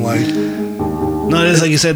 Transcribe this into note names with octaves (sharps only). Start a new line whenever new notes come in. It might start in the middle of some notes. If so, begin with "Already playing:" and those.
Already playing: G#2
D#3
G#3
G#3
D#2
D#2
G#3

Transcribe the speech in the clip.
Like no, it is like you said.